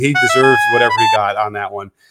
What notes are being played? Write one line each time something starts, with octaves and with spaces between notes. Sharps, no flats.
F#5
E5
G#5
B5
A5